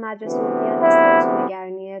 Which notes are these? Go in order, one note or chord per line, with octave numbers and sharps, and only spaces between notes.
D2 C3 E3 B3
E4